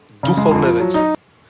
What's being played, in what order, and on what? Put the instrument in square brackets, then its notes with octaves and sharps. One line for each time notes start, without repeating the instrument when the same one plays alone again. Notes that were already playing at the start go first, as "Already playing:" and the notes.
[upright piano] C#3
G#3
F2
F3
F#3
D#4